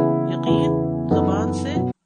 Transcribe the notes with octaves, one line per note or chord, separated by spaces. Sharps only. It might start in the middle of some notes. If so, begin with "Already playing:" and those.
Already playing: C#3 E3 B3 E4 B4
E2 C#3 E3 B3 E4
F#2 E3 B3 D#4 A4
B2 F#3 B3